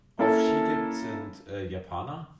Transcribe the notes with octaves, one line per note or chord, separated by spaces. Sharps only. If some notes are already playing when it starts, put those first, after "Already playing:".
A#3 C#4 E4 A4 E5 A5